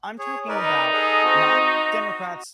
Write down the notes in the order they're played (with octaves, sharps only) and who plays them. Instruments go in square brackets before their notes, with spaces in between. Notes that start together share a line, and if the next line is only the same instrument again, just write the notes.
[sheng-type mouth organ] G#4 C#5
[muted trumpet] D#4 [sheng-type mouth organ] A#4 B4 D5
[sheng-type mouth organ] G#4 A4 F#5
C4 F#4
F#4